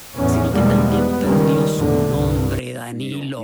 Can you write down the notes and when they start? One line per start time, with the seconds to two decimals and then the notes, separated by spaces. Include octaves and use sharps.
0.16 E2 A2 C#4
0.53 E2 B2 F3 G3 G#3 A#3
0.92 B3
1.23 C#2 D#3 G3 C#4
1.75 E2 A2 D3
2.11 C2 G2